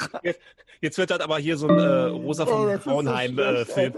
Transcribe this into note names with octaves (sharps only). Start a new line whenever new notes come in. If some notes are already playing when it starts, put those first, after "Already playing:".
F3 D#4 D5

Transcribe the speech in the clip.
jetzt, jetzt, wird das aber hier so ein äh, Rosa von oh, Frauenheim-Film.